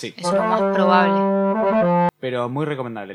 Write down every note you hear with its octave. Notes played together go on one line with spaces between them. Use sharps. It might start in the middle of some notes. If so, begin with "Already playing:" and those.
F3
G3
A3
G3
G3
A3
G3
A3
F3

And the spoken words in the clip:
Sí. Eso es lo más probable. pero muy recomendable.